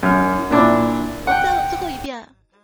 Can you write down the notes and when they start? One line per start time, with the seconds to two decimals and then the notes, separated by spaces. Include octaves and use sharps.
0.03 F#2 F6
0.51 A#2 D4 E4
1.27 F#5 G5